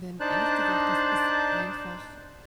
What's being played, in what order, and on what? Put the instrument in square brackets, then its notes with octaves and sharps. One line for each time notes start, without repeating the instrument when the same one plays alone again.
[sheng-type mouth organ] D4 D#4 C5 D5 A5 F#6